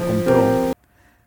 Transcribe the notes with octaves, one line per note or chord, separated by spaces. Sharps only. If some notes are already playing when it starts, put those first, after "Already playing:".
Already playing: F3
C4 G4 A#4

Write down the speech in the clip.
compró